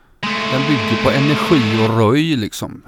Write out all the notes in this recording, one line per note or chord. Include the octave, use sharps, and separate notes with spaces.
G#3 A3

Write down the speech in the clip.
den bygger på energi och röj liksom.